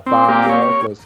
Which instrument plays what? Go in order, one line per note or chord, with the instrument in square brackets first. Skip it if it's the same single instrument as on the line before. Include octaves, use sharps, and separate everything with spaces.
[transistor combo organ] C4
A#3 G4
C#5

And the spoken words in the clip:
Park, los